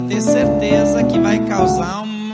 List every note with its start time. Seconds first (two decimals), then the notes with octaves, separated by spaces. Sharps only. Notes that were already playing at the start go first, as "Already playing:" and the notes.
Already playing: B2
0.13 A3
0.27 D4
0.42 C#2
0.70 C#2 D4
1.00 B2
1.14 E4
1.29 A3
1.58 C#2 F#4